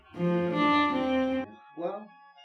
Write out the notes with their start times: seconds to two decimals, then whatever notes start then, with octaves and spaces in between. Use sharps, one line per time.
0.16 F3
0.54 D4
0.93 C4